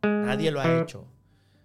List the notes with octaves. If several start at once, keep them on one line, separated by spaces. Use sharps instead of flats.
G#3
E3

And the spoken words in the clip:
nadie lo ha hecho,